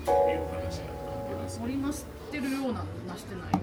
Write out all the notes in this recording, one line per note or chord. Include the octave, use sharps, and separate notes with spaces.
A#4 B4 C#5 F#5 G#5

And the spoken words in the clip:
という話だったわけです。織りなしてるようななしてない。